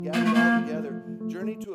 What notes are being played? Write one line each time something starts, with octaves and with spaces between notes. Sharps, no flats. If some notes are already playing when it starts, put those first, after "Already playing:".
Already playing: F3 F4
F3 A#3 F4
A3
A#3
A3
A3
A3
A3